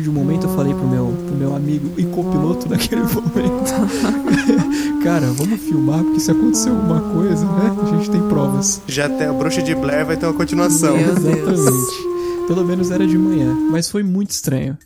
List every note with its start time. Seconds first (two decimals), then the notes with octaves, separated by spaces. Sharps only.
0.17 F#3
1.07 F3
1.98 F3
2.21 F#3
2.44 B3
2.67 A#3
2.90 A#3
3.12 A#3
3.35 B3
3.58 C4
3.81 C#4
4.71 D4
5.63 D#4
5.93 D#4
6.24 D#4
6.54 A3
7.00 G#3
7.45 G3
7.75 G#3
8.06 G#3
8.36 G3
9.05 C4
10.19 D4
10.49 D4
10.80 D#4
11.10 F4
11.40 G4
11.48 G#4
11.55 G4
11.71 F#4
12.01 F4
12.92 D#4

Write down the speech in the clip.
de um momento eu falei pro meu, pro meu amigo e copiloto naquele momento. Cara, vamos filmar, porque se acontecer alguma coisa, né? A gente tem provas. Já tem a bruxa de Blair vai ter uma continuação. Meu Deus. Pelo menos era de manhã. Mas foi muito estranho.